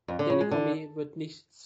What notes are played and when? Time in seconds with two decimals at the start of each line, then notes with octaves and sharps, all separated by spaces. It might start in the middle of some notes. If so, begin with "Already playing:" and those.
0.08 F2
0.19 D3
0.30 C#3
0.41 G#3
0.51 D3